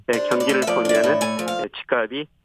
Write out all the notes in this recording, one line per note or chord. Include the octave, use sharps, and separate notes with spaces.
D4 C5
A2
D5
A3
E5
F3 D5
D4 D5
E5
A2
A3 G#5
F3
F5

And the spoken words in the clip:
네, 경기를 보면은 네, 집값이